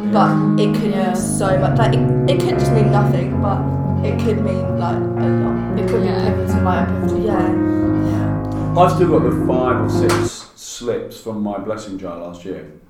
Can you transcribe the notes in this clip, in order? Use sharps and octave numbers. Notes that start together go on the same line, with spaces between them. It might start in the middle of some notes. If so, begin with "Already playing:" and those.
Already playing: G#3
D#3
G#3
A#3
A#3
G#1
C#2
B2
B2
F3
C#2
A#3
F2
F#1
F#1
F#2
A#3
C#4
A#2
F3
A#2
A#1
F#3
F#3
F#2
F#2
F#2
F3
G#2
D#4
G#1
G#1
G#1
D#3
F2
F2
F3
G#1
F3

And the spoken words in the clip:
Yeah. but it could Yeah. mean so much. Like it, it could just mean nothing, but it could mean like a lot. It could Yeah. be pivotal, like a pivotal Yeah. point. Yeah. yeah. I've still got the five or six slips from my blessing jar last year